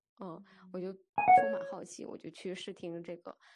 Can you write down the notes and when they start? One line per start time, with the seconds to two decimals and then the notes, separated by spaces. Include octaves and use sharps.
1.18 G#5
1.28 F#5
1.38 C#5